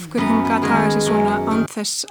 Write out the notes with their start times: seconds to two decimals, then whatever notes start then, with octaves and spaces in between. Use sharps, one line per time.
0.17 F#2 B3
0.45 B3
0.62 D#3 G#3 B3
1.06 F#2 C#4
1.51 D#3